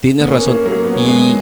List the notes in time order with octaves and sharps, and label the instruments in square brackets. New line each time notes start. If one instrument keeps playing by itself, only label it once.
[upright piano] B3
A#3 C#4
A#3 C#4
F#3 A#3
B3
C#4
G#3 B3